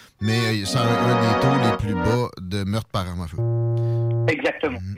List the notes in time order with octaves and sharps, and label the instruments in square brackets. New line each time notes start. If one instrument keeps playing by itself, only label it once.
[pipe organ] F#4 A6
F#3 A#3 B3 C#4 D#5
B3 D4 A#4
[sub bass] A#2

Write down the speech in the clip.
Mais euh, c'est un, un des taux les plus bas de meurtre par arme à feu. Exactement, Mhm.